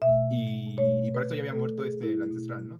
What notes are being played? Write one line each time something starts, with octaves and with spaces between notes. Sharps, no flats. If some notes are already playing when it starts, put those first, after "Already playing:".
B2 A3 E5
B2 A3 C#5
B4
B2 A3 A4
G#4
E4
B2 A3